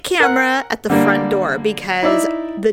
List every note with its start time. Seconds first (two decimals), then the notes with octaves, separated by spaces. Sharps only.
0.20 A#4 F#5
0.90 D3 G3 A#3 D4
2.03 D#4 E4 D5 E5